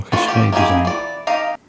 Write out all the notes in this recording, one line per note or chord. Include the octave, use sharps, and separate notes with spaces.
E3 A3 D4 F4 F#4
G3 G4
A#3 D#4 E4 G4 G#4
E3 D5
D#4 G4 F5 A#5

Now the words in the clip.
geschreven zijn.